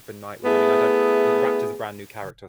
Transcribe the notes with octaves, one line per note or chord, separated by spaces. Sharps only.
A3 B3 E4 G#4